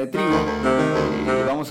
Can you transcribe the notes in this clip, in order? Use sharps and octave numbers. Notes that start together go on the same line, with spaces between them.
D#3
D2
D2
C3
D#3
D2
D2
C3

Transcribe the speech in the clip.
de trigo. Eh, le vamos